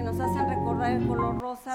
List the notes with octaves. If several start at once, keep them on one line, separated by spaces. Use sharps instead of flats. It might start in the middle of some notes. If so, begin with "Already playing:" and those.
Already playing: F#1 F#2 A#5
F3
F#3 A#5
F#3 G#5
C#3 G#5
F#3
A#2
C2
C6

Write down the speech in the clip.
nos hacen recordar el color rosa